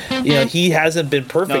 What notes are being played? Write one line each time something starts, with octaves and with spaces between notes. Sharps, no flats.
C4
A#3